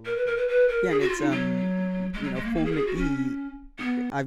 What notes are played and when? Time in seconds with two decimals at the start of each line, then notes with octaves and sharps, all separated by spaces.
0.05 A#4
0.16 B4
0.26 A#4
0.37 B4
0.48 B4
0.68 A#4
0.90 G#4
1.00 F#4
1.09 F4
1.20 D#4
1.30 F#3
2.13 G#3
2.23 F#3
2.35 G#3
2.44 A#3
2.55 A#3
2.65 G#4
2.72 A#4
2.76 G#4
2.86 F#4
2.97 C#4
3.79 B3